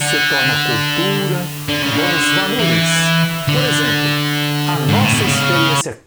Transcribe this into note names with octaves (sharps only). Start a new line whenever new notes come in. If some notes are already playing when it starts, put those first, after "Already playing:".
Already playing: D3
D3
C#3
D3
E3
D3
G#2
A2
B2
C#3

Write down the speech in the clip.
se torna cultura, bons valores. Por exemplo, a nossa experiência